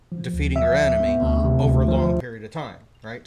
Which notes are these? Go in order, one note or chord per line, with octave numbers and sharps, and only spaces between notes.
F3
D2
F3 E5
D2
B3
D2
C3
D2
F3